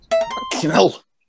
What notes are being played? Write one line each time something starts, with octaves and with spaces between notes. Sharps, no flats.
E5
A#5
C6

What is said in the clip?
Cyn hel.